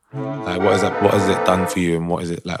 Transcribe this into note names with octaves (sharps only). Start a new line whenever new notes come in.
A2
F#2 G4 A#4 F#5
A#3 C4 D#4 A4 B4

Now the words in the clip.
Mhm. Like what has that what has it done for you and what has it like